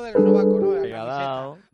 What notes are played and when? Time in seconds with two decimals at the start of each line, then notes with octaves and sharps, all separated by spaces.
0.15 G3 D4 G#4 A4 B4
0.62 G4